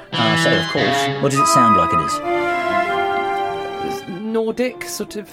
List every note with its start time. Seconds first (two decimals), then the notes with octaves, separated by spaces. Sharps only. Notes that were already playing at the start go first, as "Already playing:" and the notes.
0.14 E3
0.54 C6
0.78 C#3
1.35 E4 D#6
2.22 F4